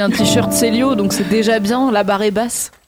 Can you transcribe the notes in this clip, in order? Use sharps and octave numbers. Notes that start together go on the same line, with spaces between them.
C2 A3 D4 E5